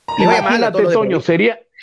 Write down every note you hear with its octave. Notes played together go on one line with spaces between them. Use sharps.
A#5
A5
G5
F5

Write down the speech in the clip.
Imagínate, Toño, sería,